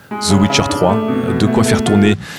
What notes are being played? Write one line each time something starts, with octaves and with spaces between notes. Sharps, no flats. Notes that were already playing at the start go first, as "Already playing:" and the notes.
G#3
C#3
C#3
D4
A3
B2
B2
A3
A3
F4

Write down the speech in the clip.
The Witcher 3, euh, de quoi faire tourner